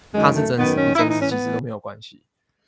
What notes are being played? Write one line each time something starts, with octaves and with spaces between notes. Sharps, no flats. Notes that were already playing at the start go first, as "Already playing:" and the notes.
F#2 D#3 G#3
A3
F#2 D#3 B3
C#4
E4
A2 E3 D#4
D#4
C#4
B3
E3